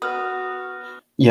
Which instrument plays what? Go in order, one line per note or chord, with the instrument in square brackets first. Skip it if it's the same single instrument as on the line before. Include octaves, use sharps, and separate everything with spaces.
[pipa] B3 [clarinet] F#4 [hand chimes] D#6 F6